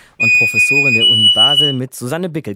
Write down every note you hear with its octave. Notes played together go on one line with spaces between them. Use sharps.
D#7
F#7